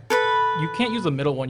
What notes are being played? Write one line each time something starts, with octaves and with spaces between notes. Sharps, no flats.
A4 B4 B5